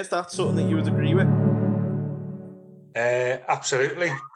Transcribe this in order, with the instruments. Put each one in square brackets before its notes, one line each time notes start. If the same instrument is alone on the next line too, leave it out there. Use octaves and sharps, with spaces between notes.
[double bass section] A2 D3 F#3 G#3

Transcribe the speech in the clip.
Is that something that you would agree with? Uh, absolutely.